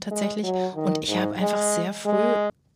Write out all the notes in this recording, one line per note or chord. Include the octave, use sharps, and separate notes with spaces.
G#3
F#3
D#3
G#2
G#3
G#3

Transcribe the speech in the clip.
tatsächlich. Und ich habe einfach sehr früh